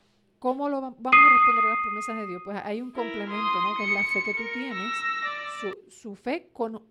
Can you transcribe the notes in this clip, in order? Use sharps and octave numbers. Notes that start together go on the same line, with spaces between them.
D#6 C7 D#7
E4 A#4
C6 D#6
C#7
A#4
E6 A#6
D5